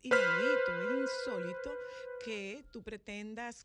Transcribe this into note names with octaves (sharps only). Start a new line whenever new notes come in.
B4 C5 F6 B6